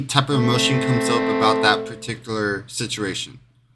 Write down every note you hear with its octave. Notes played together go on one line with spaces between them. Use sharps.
A3 C4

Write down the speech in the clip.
type of emotion comes up about that particular situation.